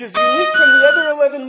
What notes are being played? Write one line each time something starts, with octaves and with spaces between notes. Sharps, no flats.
D#5
F#6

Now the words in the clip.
is unique from the other 11